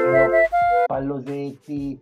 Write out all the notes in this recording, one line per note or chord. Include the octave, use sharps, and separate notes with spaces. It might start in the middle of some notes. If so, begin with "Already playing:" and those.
Already playing: F4 A4 C5
E5
E5
F5
B4